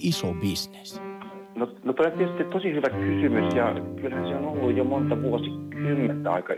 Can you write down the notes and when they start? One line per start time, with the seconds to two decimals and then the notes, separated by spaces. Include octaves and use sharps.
0.11 G3
0.91 G3
2.12 F3
2.92 G2
3.32 F2
4.12 F2
4.53 G2
4.93 D3
5.33 F3
5.73 D3